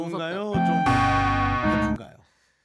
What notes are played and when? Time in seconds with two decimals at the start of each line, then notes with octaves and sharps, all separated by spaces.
0.55 F3 A3 C4 G5
0.86 G1 B2 C#4
1.63 D1 G#3 A3 D#4